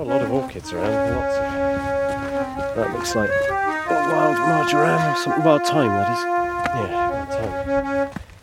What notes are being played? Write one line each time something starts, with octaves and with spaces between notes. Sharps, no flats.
C#4
C4
D#4
C#4
C4
C#4
D#4
G4
F4
C5
C#5
G4
D#4
F4
G4
F4
F4
C#4
C#4
C#4
C#4
C#4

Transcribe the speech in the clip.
a lot of orchids around, lots of. That looks like a wild marjoram or something. Wild thyme, that is. Yeah, wild thyme.